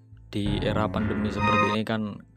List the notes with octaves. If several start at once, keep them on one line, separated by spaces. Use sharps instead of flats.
F1 F#2
D2 G#2
G#2 A3 C5 A#5 D#6